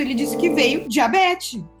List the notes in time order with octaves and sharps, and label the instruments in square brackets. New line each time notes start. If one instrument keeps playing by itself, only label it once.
[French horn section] D3 A3 A#3 C4 D4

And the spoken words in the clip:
Ele disse que veio diabetes